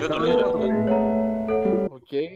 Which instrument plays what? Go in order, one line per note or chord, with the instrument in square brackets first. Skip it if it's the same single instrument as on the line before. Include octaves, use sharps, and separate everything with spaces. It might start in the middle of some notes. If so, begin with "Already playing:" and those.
Already playing: [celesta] F#4 A#4 D5 G5
[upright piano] A#3
[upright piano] B3 [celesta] B4 E5 A5
[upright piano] A3
G#3
[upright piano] A3 [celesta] C#5 F#5 A#5
[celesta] A4 C#5 F#5
[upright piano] G3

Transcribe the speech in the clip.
δεν το λέει Okay.